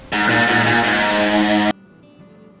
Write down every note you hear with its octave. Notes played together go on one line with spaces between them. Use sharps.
G#2
A#2
G#2
A#2
G#2